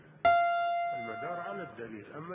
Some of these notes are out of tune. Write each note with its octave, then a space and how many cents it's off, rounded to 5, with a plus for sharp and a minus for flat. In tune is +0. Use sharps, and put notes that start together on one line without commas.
F5 -20